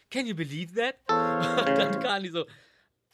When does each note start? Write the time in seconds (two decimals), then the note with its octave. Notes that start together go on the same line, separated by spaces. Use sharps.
1.09 E2 A4 C5 C#5 F5
1.67 A1 C#3